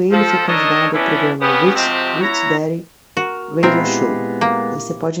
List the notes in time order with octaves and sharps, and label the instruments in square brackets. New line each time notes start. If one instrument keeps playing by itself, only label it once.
[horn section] F3 A4
D4 D#4 A4 A#4 C#5 D#5
E3 B3 C#4 D4 E4
C#3 B3 G4
C3 F3 G#3 C4 F#4 G4
B3 E4 C#5 A#5
[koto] F#4 [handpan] A#4
[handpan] A#2 E4 [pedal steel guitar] G#3 B3 F5 [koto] C4 A#4
[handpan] G4
[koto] A#3